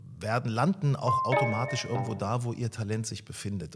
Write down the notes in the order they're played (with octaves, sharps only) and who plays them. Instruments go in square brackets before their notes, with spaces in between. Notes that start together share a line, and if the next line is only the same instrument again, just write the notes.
[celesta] C6
[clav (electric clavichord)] D#4 G#4 [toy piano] D5 D#5 [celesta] C#7
[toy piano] E5
[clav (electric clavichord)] G2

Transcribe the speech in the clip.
werden landen auch automatisch irgendwo da, wo ihr Talent sich befindet.